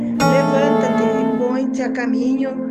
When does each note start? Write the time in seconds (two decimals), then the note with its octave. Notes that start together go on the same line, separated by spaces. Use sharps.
0.20 E3 G#3 A3 C#4 A4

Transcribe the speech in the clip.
Levanta-te e põe-te a caminho